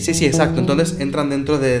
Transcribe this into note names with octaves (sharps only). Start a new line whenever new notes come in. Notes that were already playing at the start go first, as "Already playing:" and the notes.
Already playing: F#2
E3
E3
F#3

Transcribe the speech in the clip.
sí, sí, exacto. Entonces entran dentro de,